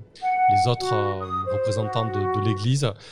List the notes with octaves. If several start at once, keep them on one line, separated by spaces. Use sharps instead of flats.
F#5
F#4
D#6
C5
F#4